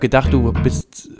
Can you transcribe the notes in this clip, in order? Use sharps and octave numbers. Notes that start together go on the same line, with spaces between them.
D#2 D#3 G3
F#1 E2 D3 G#3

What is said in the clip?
gedacht, du bist